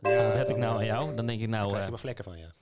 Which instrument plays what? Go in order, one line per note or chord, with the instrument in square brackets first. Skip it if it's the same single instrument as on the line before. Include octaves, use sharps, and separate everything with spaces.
[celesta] G4 D5 F5 E7